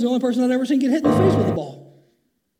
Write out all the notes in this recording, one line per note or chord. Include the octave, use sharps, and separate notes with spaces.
A1 D#2 G#2 D#3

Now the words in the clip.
the only person I'd ever seen get hit in the face with a ball.